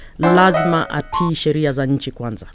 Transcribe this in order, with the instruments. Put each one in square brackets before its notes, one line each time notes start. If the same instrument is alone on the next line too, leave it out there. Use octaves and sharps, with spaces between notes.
[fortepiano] D4 E4 C5 [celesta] F#5 G#5 E6
[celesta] C#5
[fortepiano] D#5 E5 F#5
[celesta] A5 C6 C#6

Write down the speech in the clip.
lazima atii sheria za nchi kwanza.